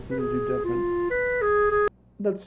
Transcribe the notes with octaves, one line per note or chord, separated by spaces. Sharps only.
B4
G#4
F4
B4
G#4
G#4